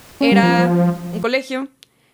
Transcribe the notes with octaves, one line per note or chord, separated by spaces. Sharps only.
C#4
G3
F3